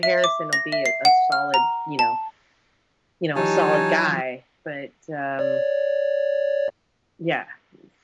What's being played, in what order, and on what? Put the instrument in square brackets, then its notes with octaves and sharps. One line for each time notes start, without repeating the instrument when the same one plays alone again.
[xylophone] E5
D6
A#6
E5
C7
F#5
F6
A#5
A5
[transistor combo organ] E3 F#3 F4 [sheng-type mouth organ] D#4 [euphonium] G4 [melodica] C#5 G#5 A5
[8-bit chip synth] C#5 D5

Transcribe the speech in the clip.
Harrison will be a, a solid, you know, you know, a solid guy, but um, yeah.